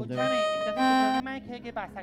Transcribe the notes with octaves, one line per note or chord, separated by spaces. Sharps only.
D#5
C4 G5